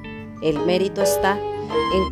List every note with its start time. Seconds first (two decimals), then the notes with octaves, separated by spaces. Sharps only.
0.56 D#4 G#4
1.01 G4 G#4 B4 D5
1.70 A3 E4 A#4 C6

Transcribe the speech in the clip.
El mérito está en